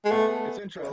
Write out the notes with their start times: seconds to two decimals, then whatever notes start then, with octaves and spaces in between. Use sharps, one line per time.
0.05 G#3
0.11 A3 B3